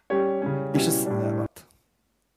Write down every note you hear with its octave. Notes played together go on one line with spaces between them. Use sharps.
G3 C#4 G4 C#5
C#3 G3 C#4
B2 G3 C#4 E4
A2 G3 D4